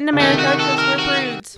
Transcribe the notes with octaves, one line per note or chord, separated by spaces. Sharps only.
C#3
C3 D#3 A3
F#4
A4
A#4
F#4